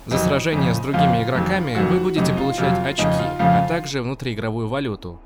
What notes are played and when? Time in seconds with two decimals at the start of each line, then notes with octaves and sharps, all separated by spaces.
0.11 F2 D#3 F#3 D#4 D#5
0.52 F2 C#3 F3
0.93 F2 C#3 F3 F4 F5
1.35 F2 D#3 F#3
1.75 F2 D#3 F#3 F#4 F#5
2.16 F2 C3 F#3 D#4 D#5
2.37 F4 F5
2.58 F2 C3 F#3 F4 F5
2.98 F2 C#3 F3 D#4 D#5
3.19 F4 F5
3.39 F2 C#3 F3 F4 F5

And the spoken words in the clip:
За сражение с другими игроками вы будете получать очки, а также внутриигровую валюту.